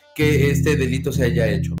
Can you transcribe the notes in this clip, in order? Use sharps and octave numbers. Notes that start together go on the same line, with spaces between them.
E2 C3 E3
E2 C3 E3